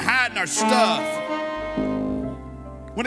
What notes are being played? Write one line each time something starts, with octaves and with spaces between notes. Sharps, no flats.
A3
D#4
D#4
G#1